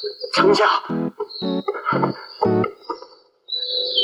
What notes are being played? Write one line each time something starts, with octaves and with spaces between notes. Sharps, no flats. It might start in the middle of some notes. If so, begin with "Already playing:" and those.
E3 G#3 C#4 E4
E3 G#3 B3
F#3 A3 C#4
C#3 F#3 A3 E4
A2 F#3 A3 D#4 F#4